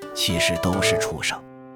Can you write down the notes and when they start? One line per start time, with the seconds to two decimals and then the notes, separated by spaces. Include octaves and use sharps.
0.02 D4
0.29 E4
0.56 D5
0.73 A2
0.87 G#4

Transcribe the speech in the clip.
其实都是畜生。